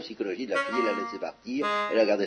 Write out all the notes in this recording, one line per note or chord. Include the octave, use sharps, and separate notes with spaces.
C#4
A#3
G#3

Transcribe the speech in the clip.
psychologie de la fille, elle a laissé partir, elle a gardé